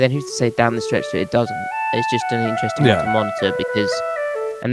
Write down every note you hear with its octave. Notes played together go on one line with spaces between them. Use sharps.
F#4
A4
F#4
A4
D5
F#5
A5
A5
F#5
E5
F#5
E5
F#5
E5
F#5
E5
D5
B4
B4
E5
D5
A4